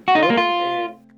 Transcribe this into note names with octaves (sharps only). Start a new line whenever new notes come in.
F#4
D#4
F4
A#3
F4